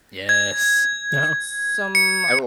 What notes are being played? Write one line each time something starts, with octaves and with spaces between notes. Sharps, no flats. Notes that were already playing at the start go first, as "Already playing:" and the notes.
G#6
C#7